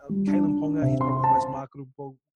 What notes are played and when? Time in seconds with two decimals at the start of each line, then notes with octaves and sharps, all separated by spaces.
0.09 G3
0.27 D4
0.46 D4
0.63 D4
0.82 C3
1.00 C4 C6
1.19 C4
1.24 A5
1.36 C4